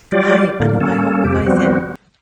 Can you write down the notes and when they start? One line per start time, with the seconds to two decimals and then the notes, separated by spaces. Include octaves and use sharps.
0.12 F#3 G3 F4 G4 D5
0.60 A2 D3 A#3
0.81 A#3 C#4 A4
1.24 F2 C3 G4
1.46 F3 G3 B3 C4 F#4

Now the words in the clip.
はい、あの、マイホーム焙煎、